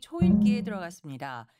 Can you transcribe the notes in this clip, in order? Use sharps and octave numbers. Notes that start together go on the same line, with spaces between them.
F#3
G#3